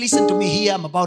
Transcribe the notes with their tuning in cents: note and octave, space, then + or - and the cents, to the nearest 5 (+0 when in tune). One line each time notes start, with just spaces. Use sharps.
D4 +20 G#4 +0